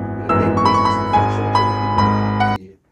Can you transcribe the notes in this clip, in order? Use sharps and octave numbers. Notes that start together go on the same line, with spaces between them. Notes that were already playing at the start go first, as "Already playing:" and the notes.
Already playing: G#1 F#2 E3 G#3 B3
G#1 F#2 E3 G#3 B3 E6
C#6
B5
C#6
B5
G#1 G#2 G#3 G#5
B5
G#1 G#2 G#3 B5
F#5